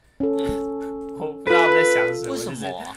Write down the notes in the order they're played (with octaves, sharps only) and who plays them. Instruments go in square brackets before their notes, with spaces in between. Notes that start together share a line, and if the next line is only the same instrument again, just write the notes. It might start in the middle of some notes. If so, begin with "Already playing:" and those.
[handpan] C#4 A4
[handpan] F4 A4 [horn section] B4